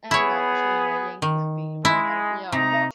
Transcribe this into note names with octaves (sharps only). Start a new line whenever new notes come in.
B3 E4 G#4 C#5
D#3
G#3 E4
C3 D#4 A#5